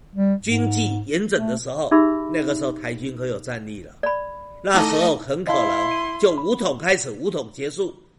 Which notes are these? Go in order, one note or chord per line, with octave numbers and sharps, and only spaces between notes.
G3
G#2
A3
D#4 G4 G#4 E5 B5 E6
D5 B5
A3 D#4 E4 D#5 D6
E4 D#5 F5 A5 C6
D#7
B5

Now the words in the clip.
军纪严整的时候，那个时候台军可有战力了。那时候很可能就武统开始，武统结束。